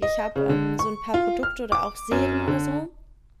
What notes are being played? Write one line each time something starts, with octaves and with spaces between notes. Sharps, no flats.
D#5
C#3
D3
C#6
F4
F6
D6
F#2
D3